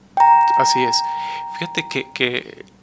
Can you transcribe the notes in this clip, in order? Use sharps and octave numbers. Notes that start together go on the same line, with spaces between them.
G5 A#5